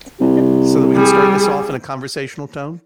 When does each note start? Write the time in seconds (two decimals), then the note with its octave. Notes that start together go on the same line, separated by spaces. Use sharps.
0.21 C2
0.95 G3 G#4